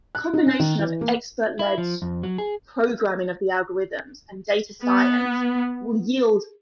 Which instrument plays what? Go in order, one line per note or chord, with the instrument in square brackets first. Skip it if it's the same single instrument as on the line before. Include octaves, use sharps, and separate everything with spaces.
[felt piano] F#6
D#4
C#4
D#3
E3
A#3
[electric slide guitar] E4
F3
F2
F#3
G#4
[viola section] B3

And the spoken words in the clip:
combination of expert-led programming of the algorithms and data science will yield